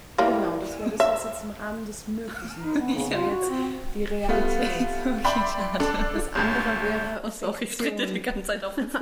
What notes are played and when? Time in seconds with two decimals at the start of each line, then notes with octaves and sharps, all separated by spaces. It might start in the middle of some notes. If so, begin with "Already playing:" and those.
0.18 E3 G3 A#3
1.00 E5
2.64 D#4
2.80 B3
2.96 C#3
3.13 F4
3.31 F#4
3.49 C4
4.28 G3 A3 B3 F4
5.25 D5 E5 G5 B5 C6
5.80 D4 A4
6.35 G1 D2